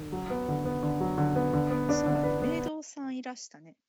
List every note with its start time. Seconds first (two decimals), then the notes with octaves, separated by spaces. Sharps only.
0.12 F#3
0.30 B3
0.48 D3
0.66 B3
0.83 D3
1.00 F#3
1.18 D3
1.36 B3
1.53 D3
1.71 B3
1.89 D4
2.06 D3
2.24 B4
2.42 B3